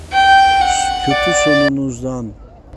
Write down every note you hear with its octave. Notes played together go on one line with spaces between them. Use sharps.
G5
F#5
D5